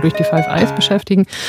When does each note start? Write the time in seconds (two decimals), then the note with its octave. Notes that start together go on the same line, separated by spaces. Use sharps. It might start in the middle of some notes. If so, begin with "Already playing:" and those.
Already playing: C#3 G#3
0.14 D#5
0.37 F#5
0.58 C#3 G#3 A5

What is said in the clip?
durch die Five Eyes beschäftigen.